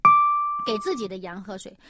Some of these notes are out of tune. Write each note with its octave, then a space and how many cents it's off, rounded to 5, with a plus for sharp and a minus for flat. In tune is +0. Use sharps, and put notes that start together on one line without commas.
D6 +0